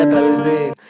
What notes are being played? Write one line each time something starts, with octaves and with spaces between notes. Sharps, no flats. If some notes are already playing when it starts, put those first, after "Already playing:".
Already playing: D3
A#3
A#3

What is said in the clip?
a través de